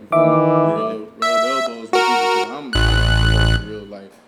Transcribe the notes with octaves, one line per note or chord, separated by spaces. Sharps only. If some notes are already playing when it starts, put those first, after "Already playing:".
D#3 E3 E5 D6
E5
F#4 A#4
A1 F#6